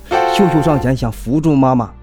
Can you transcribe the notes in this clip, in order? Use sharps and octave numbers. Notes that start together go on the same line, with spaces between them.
F4 F#4 A4 C5 F#5 G5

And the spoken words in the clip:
秀秀上前想扶住妈妈。